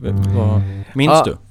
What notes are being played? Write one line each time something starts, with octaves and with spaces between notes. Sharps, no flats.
G2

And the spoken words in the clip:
vad, minns ja, du?